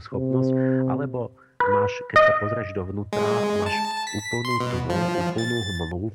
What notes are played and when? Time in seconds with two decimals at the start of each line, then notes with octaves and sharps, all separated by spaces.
0.12 C3
1.60 B4
2.16 D#5
3.13 G#3
3.66 A5
4.07 B6
4.45 C6
4.60 B2
4.90 F3
5.38 A6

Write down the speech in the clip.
schopnosť, alebo máš, keď sa pozrieš dovnútra, máš úplnú tmu, úplnú hmlu,